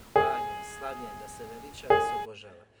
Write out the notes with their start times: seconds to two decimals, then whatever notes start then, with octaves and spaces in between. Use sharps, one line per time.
0.16 G#4
1.90 G#4